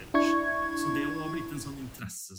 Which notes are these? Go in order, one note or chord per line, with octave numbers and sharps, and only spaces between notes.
D4 E4 C#6 G#6